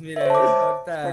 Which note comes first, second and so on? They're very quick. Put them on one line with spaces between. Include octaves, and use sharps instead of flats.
E5 C#5 C5 A5 D6